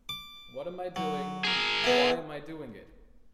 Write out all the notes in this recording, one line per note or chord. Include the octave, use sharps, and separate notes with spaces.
D6
F#3
G#4 A#4
B3 E4